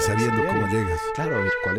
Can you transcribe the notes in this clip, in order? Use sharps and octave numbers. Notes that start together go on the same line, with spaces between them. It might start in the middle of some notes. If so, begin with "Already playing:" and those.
Already playing: A4
B4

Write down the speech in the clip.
sabiendo cómo llegas. Claro, a ver cuál